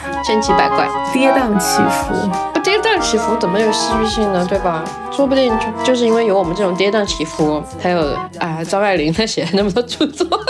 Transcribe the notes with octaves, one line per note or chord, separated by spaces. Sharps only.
C#4 G#5
B5
C#4 A#5
G#4 B5
C#4 C6
C6
C#4 B5
E4
G5
G#4
F#5
C#4 G5
F#5
D#4 F5
D#4 F#5
G4 G5
G4 G#5
F5
D#4 F#5
A#3 F5
F5
D#4 E5
A#3 D#5
E4 A5
G#5
G4 G5
G#5
G4
B3
B3
G4
B3
G4
A#3 A5
E4
B5
A#3
C6
E4
A#3
E4
E4
E4
D#4
C4
G#3
F#4
C6